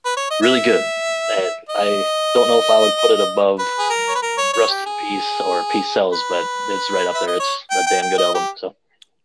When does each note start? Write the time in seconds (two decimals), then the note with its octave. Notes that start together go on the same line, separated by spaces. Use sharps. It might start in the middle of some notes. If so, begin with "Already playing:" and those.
0.05 B4
0.17 C#5
0.30 D#5
0.42 E5
1.69 D#5
3.59 B4
3.79 G#4
3.90 A#4
4.09 C#5
4.15 B4
4.22 A#4
4.38 C#5
4.54 C#5
4.69 G4
4.86 G#4
6.13 B4
7.15 E5
7.27 D#5
7.40 C#5
7.71 G5
7.87 G5
8.02 G5
8.18 D#5
8.35 G4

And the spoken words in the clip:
really good, and I don't know if I would put it above Rust in Peace or Peace Sells, but it's right up there. It's a damn good album. So